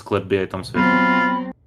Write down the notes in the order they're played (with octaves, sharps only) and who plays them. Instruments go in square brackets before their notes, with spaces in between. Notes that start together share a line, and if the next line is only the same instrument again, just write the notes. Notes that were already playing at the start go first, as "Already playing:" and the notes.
[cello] F#3 C4 [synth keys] B3 [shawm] F4 [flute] B5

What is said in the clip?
kletby, je tam světlo.